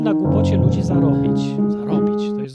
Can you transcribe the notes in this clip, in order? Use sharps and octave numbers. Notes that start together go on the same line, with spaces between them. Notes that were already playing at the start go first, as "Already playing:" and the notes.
Already playing: D#3
F#1
E1
C#3
G#3
G#3
G#3